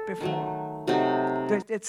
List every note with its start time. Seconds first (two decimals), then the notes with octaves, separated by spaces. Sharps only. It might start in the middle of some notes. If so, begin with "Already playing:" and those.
Already playing: A4
0.21 D#3 F#3 A3
0.87 C3 F#3 A3 D#4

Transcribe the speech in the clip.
before. That's